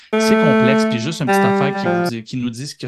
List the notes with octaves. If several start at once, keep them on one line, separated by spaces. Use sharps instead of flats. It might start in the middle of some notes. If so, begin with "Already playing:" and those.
A3
G3
G3
F3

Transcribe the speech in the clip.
c'est- complexe, puis juste une petite affaire qui, vous dit, qui nous dit ce que